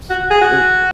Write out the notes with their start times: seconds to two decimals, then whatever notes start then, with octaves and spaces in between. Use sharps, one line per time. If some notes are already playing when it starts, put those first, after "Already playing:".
0.10 F#4
0.31 G#4
0.41 F#4